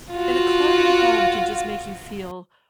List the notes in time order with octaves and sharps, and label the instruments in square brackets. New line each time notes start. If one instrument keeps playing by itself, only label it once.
[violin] F4 F#4